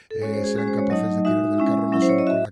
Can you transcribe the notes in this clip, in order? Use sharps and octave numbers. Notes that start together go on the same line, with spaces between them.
A4
G#3 C#4 F#4 C#5
C5
G#4
G#3 C#4 F#4 G#4
C5
C#5
F#3 A3 D#4 D#5
G#3 D#4 F#4 E5
G#3 C#4 E4
F#3 C#4 E4
C5
C#5
D#5
F#4 E5